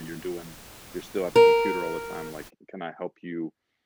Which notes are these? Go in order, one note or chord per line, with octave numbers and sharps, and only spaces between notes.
A#4